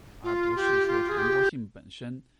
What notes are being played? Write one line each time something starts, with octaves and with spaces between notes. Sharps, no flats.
F4
G4
F4
G#4
G4